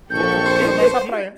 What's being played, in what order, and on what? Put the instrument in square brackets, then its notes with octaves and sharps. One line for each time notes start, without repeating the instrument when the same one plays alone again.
[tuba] A#1 [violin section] G4 A4 C#6 [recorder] G6
[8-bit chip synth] C5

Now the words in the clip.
Vou, é vou me perder a nossa aqui. praia.